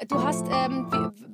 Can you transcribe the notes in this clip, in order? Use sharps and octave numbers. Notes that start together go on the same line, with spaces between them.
A2 F3 A3 C#6
D6
A2 F3 A3 E6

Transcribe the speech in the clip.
du hast, ähm,